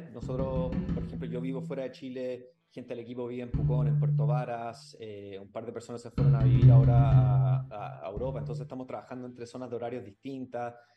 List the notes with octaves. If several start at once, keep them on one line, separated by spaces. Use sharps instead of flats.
C#3
D#3
E3
F3
E3
D3
C#3
C3
C#3
C3
C3
C#3
C3
D3